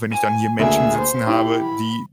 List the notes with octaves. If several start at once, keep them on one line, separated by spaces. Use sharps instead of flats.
G#5 D#7
D2 A#3 G#4 E5
C5
E4 G4
B5